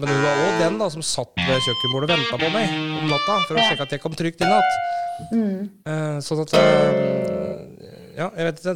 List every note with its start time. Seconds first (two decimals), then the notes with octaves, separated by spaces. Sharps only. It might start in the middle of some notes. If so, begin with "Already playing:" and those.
0.06 A2
1.38 F2
1.54 C6
2.09 A#3
2.40 D#3
3.09 D5
3.58 G4
4.41 F5 F#5
6.53 F#3 G#3 A4 C5 D5 E5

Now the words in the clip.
Men hun var òg den da, som satt ved kjøkkenbordet og venta på meg om natta for å sjekke at jeg kom trygt inn igjen. Mm. Uh, sånn at uh, Ja, jeg vet ikke.